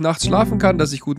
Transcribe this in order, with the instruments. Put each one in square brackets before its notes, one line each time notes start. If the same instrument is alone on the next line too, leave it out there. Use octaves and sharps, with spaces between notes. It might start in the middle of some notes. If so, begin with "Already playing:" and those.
[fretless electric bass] A#1 B2 F3 G3